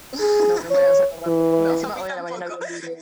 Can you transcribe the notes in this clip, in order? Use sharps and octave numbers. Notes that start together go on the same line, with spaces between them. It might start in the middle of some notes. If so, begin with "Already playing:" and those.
G#4
C#5
E3